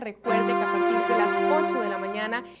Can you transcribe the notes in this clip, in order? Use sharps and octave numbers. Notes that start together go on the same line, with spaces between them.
G3 F4